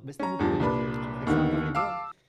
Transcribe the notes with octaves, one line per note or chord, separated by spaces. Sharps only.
C#4 A#5
E2 G2 F3
C2 A#2 D4 B4 B5
D#2 D3 D#3 B3
F5 A5 D6 E6